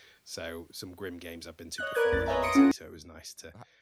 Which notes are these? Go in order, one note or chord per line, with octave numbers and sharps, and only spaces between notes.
C#5 D#5 F#6
A#4 B4 D5 F#6 G#6
A1 F2 A6
B4 C#5 D#5 E5 G#5 A#5
C6 D#6 A#6 C#7 D7
C#4 F4 A4 F#5